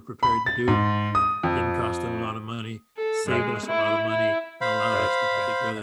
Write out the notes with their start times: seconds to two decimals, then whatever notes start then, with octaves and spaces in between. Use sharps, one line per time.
0.23 B5
0.46 A6
0.68 G#2
1.15 D#6
1.43 F2
2.97 A4
3.29 G#3
3.66 E4
4.06 E4
4.61 C5 F5 B5